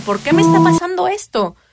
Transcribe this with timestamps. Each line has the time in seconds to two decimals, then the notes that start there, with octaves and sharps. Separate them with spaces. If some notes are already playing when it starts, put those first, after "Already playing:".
Already playing: C#3 F#3 A3
0.31 D#3 E3 G3 A#3 E4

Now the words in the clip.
¿Por qué me está pasando esto?